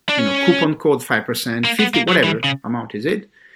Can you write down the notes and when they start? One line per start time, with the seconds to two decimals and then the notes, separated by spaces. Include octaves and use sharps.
0.09 D4
0.18 C#4
1.64 A#3
1.80 B3
1.94 A#3
2.09 F#3
2.24 E3
2.44 C#3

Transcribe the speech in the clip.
you know, coupon code 5%, 50, whatever amount is it.